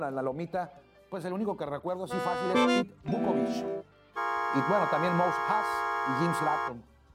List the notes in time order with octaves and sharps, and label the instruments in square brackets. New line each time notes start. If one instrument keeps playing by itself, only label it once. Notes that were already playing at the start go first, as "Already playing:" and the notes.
[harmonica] B3
[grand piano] B3 [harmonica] A4 C5 D5
[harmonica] F4
[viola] E3 G3 [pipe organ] A#3 [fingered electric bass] B3 [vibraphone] G4 D5 E5
[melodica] F4 G#4 A#4 C#6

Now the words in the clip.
la, lomita, pues el único que recuerdo así fácil es Pete Bukovic. Y bueno, también Mouse Haas y Jim Slatton.